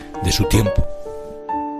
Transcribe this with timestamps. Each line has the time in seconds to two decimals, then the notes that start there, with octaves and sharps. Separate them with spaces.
0.14 D#3
0.43 A#4
0.54 F#3 B4
0.66 C#5